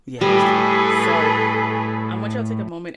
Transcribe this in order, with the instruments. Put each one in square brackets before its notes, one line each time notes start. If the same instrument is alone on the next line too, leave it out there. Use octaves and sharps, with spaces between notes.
[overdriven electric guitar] A2 [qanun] G3 [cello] G#4 B4 [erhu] A4